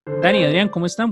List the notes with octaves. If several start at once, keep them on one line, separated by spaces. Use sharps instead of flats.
D3 C5
G#3 C4 C5
D3 D5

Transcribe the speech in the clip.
Dani, Adrián, ¿cómo están?